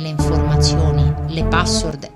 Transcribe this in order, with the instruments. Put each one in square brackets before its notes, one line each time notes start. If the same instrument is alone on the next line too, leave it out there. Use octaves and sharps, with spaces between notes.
[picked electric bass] E1 D#2 D4 [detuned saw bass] D3
[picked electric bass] F1 [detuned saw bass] A3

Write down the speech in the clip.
le informazioni, le password